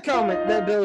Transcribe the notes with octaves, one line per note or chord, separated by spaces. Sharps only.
F4 F5
D#4 D#5
F4 F5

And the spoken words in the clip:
comment that Bill